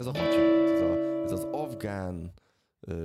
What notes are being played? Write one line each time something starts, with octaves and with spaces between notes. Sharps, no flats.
C#3 E4 D5